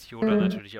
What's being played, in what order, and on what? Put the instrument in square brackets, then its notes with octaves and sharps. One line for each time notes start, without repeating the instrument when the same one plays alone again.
[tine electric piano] A3
G#3
F#3